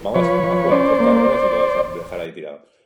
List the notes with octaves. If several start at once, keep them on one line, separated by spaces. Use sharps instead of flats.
F3 B4 C#5
F3
C#4 C5 D5
A#3